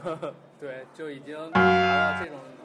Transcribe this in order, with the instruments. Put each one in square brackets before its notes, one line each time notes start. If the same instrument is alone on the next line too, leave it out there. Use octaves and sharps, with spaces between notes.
[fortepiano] F#2 [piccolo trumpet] F5